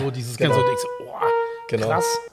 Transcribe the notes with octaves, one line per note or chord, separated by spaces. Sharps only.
B4
A#4
A#4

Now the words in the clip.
so, dieses genau. ganze, und denkst, du, oh, Genau. krass.